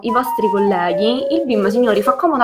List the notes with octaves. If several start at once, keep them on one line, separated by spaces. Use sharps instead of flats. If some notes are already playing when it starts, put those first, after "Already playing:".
B5
A#5
A#5
A5
G5
G#5
D5
C5
C#5
C5
A#4
B4
C5
C5
C#5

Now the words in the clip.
i vostri colleghi, il BIM, signori, fa comodo